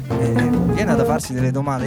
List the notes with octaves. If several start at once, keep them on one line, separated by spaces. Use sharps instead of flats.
A#2
A#2
B3
A#1
G#4
A#3